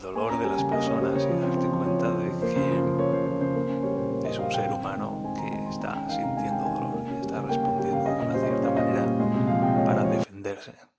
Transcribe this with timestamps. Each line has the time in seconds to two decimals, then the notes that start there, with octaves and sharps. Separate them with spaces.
0.15 A#3 G#5
0.30 C#4 A#5
0.44 G3 G#5
0.58 C#3 G#5
0.72 A#3 D#5
0.86 C#4 C#5
1.01 G3 C5
1.15 C#3 C#5
1.29 F3
1.42 C4
1.56 C4
1.71 F3
1.85 F3 C#5
1.99 C4
2.14 C4
2.28 F3
2.42 A#3 C5
2.56 C#3 C5
2.70 F3
2.85 C#3
2.98 A#3 C#5
3.12 C#3 C5
3.26 F3 C#5
3.41 C#3 C5
3.55 A#3
3.69 C#4
3.82 G3 C#5
3.96 A#2 C5
4.11 A#3 C#5
4.25 C#4 D#5
4.39 G3 F5
4.54 A#2 G5
4.68 C4
4.82 D#3
4.96 G#3
5.11 D#3
5.23 C4 G#5
5.38 D#3 A#5
5.52 G#3 G#5
5.66 D#3 C6
5.80 G#3 A#5
5.95 C#4 G5
6.09 D#3 F5
6.23 C3 A#5
6.37 G#3 G#5
6.51 C#4 G5
6.65 D#3 G#5
6.79 C3
6.93 A#3
7.08 C#4
7.22 G3
7.36 C#3
7.49 A#3 G5
7.63 C#4 G5
7.79 G3 G5
7.92 C#3 F5
8.06 C#4 D#5
8.20 A#2 D#5
8.34 G3 C5
8.43 D#5
8.48 A#2 C#5
8.62 C#4 F5
8.77 A#2 D#5
8.92 G3
9.05 A#2
9.20 G#3
9.34 C3
9.47 F3 F5
9.62 C3 G5
9.76 G#3 C#5
9.89 C3 C5
10.03 F3 C#5